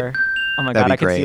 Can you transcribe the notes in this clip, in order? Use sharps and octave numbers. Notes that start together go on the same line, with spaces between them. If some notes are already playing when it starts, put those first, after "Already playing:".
G6
F7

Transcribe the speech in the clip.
her. Oh my That'd God, be I could see great.